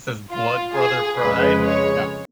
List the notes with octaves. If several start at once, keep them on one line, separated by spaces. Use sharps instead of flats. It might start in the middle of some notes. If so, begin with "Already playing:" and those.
F4
G#4
F2 C#3 G#3 B4
C#5